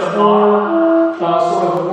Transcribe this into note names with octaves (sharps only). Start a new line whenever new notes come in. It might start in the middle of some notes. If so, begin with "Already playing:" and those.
G#3
E4
F4